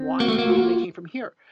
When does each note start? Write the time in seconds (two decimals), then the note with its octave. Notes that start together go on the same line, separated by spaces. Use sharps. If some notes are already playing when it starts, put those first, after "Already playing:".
Already playing: C4
0.20 A#3 F#4
0.28 A3
0.39 A#3
0.48 F4
0.57 F#4
0.64 F4